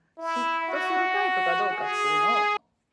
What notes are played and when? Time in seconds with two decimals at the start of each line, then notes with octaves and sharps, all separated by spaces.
0.18 E4
0.68 F#4
1.71 G#4